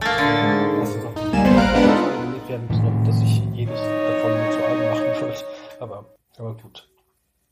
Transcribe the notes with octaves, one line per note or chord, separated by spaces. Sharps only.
A3 A#3 A6
D3
G#2
D#4
C#2 G3 A#3 G#5 E7
G1 G3 B3 C5
F5 A#5 F#6 D7
G#3 B3 D4 B4 F#5
D#4 F4 A4
A2 D#3 A3
D#4 C#5